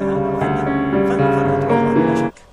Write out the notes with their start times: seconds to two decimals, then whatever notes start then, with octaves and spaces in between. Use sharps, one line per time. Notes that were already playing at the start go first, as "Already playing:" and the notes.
Already playing: D2 G3 C#4
0.15 C#3
0.41 D2
0.67 C#4
0.93 G3
1.19 C#3
1.44 G1
1.69 A#3
1.96 E3